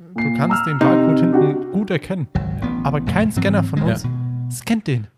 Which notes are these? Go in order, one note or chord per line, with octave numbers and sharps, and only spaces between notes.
A#2 C7
A#5 E6 F6
C3 D#4
D4 F#4 G4
G#1 C#2 F#3
A1 B3
A#1 F2 C#3 A3
G#2 E3 F#3 C4
D#1 D#3 G#3
B2